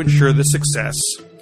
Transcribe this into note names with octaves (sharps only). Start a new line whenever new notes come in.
D3